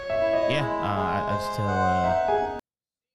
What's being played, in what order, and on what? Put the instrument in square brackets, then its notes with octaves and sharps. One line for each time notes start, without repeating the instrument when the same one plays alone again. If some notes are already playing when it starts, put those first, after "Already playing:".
Already playing: [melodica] C#5
[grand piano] E5
[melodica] E4
[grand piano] D#5
[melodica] G#3
G#3
C5
F#5
[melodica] D#4 [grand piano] E5
[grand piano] G#4 G#5
[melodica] D#4